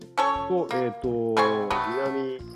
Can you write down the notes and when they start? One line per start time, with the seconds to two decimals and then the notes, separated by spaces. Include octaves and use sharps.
0.18 C#4 A4 C#5
0.71 A#3
1.37 G3 C4 G#5 C#6
1.70 F#3 A3 B3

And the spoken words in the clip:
と、えっ、と、南